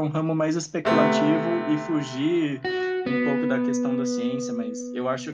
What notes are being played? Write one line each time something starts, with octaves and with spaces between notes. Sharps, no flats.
C3 A3 B3
F#4
B3